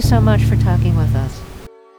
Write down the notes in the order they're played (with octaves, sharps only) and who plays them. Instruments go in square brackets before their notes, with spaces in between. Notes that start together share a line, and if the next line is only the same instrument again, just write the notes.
[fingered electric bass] C#2 A2 C#3